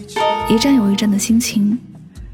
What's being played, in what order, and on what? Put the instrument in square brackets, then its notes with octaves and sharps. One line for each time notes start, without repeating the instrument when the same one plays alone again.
[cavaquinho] A4 A#4 D#5